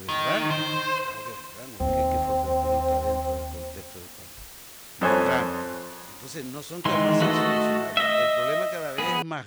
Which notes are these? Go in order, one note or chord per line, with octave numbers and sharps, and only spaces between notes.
D#3
C5
D#2 C4
F2 A4 C5 C#5 G#5 F#6
D#3 E3 G#3 C6
A3 F#4 A4 D#5
D#5 E5
B3 G#4